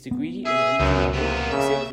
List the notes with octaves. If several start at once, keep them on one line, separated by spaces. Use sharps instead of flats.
B3
G#4 E5
C#2 F#2 B3 D#4
F2 C3 A#3 B3
C#3 E5